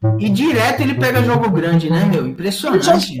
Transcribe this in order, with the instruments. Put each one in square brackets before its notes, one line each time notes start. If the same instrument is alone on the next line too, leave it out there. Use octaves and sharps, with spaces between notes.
[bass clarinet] A2
B2
A2
A2
B2
A2
C#3
D#3
E3
E3
E3
D#3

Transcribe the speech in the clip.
E direto ele pega jogo grande, né, meu? Ele só, Impressionante.